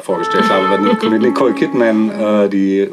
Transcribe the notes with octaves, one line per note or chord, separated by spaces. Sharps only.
A4
C#4
G#3